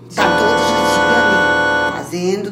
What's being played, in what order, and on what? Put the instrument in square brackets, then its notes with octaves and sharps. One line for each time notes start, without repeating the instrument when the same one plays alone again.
[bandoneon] E2 F3 D4 B4 C#6 F#6